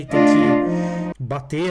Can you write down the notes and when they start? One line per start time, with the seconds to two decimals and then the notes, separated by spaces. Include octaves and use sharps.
0.10 A3 D4 F4 D#5
0.63 F3 D#4